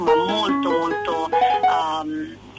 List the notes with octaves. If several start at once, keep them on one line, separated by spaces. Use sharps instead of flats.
A#4 A#5
E4
C#4
B4
G#4
E4
B4 G#5
F#5
G#5
G#4
F#5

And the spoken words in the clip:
ma molto molto ehm,